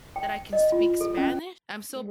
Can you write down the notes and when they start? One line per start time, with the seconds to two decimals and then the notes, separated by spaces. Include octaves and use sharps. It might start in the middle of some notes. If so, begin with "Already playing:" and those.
0.16 G5
0.53 D#5
0.72 F4
1.01 A4
1.17 C#4